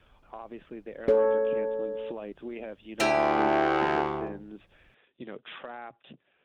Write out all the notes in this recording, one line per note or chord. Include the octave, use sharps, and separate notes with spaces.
A4 C#5
D2 E4 G4 G#5